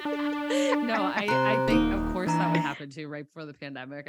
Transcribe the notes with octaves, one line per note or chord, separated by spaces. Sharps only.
D4
C3 A#5 C6 F#6
D#1 A#3 D#4
E3 D4 A#5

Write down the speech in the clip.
no, I I think of course that would happen too right before the pandemic.